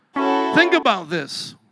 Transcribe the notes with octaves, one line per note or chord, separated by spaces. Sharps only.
C#4 E4 F#4 A4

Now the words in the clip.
Think about this.